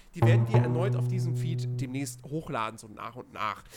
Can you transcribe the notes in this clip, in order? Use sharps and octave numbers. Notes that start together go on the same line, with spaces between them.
A#2
B2